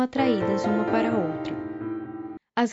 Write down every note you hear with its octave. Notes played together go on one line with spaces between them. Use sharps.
A2 A#4 D5
A2 A4 C5
A2 F4 A4
A2 D#4 G4
A2
A2
A2
A2
A2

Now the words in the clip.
atraídas uma para a outra. As